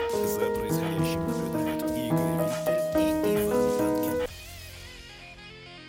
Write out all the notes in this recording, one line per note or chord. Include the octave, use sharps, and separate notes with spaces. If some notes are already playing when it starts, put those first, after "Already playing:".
Already playing: A#4
G#3
A#4
E3
E3
A#3
D#4
D#4
E3
D#5
D#5
D#4
G#3
B3
D#4
B4